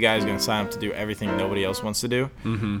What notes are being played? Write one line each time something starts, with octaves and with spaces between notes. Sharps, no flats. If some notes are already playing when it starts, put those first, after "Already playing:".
G3 C4 E4
A#3
A2 D4 E4 A#4 C5
B3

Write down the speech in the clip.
guy who's going to sign up to do everything nobody else wants to do, Mm-hmm.